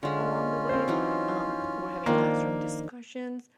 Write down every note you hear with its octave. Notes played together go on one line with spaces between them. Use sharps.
D3 G#3 C#4 F4
C4 C5
E3 F#3 D#4
D#3 F3 A#3 D4